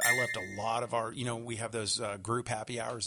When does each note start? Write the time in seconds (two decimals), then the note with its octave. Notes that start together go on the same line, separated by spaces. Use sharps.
0.01 A6 A#6 C7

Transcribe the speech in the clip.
I left a lot of our you know we have those uh, group happy hours